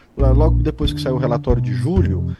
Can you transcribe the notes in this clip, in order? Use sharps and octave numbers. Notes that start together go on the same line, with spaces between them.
A#1
E2 D3
B2
F2 C3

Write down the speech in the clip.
logo depois que saiu o relatório de julho,